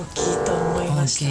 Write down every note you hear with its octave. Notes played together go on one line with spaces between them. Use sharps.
D2 G2 A#2 D3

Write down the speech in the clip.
大きいと思いました。